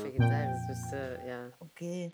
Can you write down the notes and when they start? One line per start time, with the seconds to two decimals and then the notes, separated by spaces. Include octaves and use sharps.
0.17 F2 A#2 G5